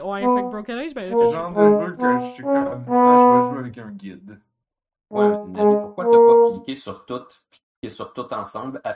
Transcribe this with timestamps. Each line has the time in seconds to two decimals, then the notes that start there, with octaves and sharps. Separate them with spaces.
0.22 B3
1.11 A#3
1.56 G#3
2.00 B3
2.45 C#4
2.90 B3
5.13 G#3
5.57 G#3
6.02 A#3